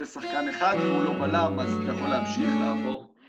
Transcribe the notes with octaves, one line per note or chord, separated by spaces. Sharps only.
F4
E3 F#3 G#3
G2
F#3 A3
G#3
A3 C#4 D4